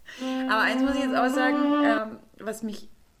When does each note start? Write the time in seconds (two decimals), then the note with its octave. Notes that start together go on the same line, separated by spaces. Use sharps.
0.19 C4
0.57 C4
1.33 D4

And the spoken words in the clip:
Aber eins muss ich jetzt auch sagen, ähm, was mich